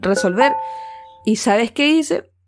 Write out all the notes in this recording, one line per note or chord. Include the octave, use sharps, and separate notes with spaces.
C5
A5